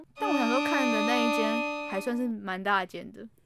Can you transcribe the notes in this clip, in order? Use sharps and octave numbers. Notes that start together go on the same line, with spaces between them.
D4 D#6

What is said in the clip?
但我想说看的那一间还算是蛮大间的。